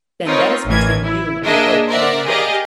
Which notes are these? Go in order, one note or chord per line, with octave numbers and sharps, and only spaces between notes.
C4 D#4 F4 A#4 B4 C#5
A1 E3 A#3 G#6
E4
A#3 D4 G#4 A#4 D#5 E5
A#4 C5 D5 E5 F#5
G4 G#4 A#4 D5 D#5 F5